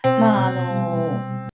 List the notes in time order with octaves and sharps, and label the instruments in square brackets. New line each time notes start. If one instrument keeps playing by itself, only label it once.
[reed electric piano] B2 [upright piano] C4
[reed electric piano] B2
G3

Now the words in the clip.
まあ、あの、